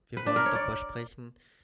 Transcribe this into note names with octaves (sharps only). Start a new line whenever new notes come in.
B4
D4
A#4
C#5
D5